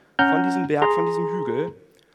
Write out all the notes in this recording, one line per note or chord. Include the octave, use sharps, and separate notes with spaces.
C#4 F#5 A#5 F6 G6
G#4 A#5 C6